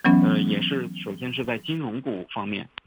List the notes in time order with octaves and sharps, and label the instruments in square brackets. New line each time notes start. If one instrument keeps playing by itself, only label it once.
[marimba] E3 F#3 B3 C#4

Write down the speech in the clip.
呃，也是首先是在金融股方面，